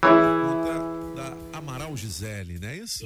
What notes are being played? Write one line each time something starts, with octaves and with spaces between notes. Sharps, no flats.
E3 E4 G#4 C#5